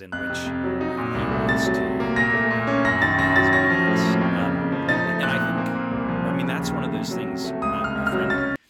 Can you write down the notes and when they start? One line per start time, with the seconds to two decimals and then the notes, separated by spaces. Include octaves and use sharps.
0.12 F2 F#6
0.30 C3
0.46 F2
0.64 F#3
0.81 D#4
0.98 A#2
1.15 C2
1.31 A3
1.48 C3 A6
1.65 F#3
1.83 C3
2.00 A#3
2.16 A#2 A#6
2.34 A3
2.51 A#2
2.67 C#4
2.85 F#2 A#6
3.02 D#3 A6
3.18 F#2 A#6
3.36 F#3 A6
3.53 C#4 A#6
3.70 F3
3.87 A2
4.04 A#3
4.21 F2
4.38 C#3
4.55 F2
4.72 F3
4.89 D#4 A6
5.06 A3
5.23 A#2 F#6
5.41 C4
5.58 A#3
5.75 A#2
5.91 C2
6.08 F3
6.25 C#4
6.43 C#3
6.60 D#2
6.76 A3
6.94 C3
7.11 F#3
7.27 C3
7.44 A3
7.62 C#2 D#6
7.79 C3
7.84 F6
7.95 C#2
8.07 F6
8.12 F#3
8.30 C#4 A6